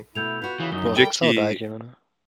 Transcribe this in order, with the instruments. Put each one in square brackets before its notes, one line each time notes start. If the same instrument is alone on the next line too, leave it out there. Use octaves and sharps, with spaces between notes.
[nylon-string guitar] B2 A3 B3 [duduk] E4 [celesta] G6 G#6 F7
[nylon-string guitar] F4 F#4 [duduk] B4
[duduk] C#3 [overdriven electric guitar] E3
[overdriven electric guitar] F#2 [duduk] D#4 [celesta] G7
[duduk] G3 [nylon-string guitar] A4 A#4 [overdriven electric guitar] G5